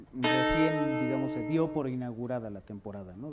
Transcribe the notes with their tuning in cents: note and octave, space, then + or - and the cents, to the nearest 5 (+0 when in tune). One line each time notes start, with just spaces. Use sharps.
D#4 -10 A4 +0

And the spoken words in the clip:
recién, digamos, se dio por inaugurada la temporada, ¿no?